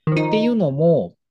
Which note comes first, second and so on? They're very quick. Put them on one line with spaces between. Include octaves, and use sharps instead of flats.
D#3 F3 D#4